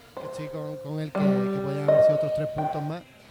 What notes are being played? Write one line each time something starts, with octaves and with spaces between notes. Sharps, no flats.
C5
G3
D#5
G5